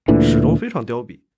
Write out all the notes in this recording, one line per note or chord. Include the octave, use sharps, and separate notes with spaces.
D2 A#2 D3 E3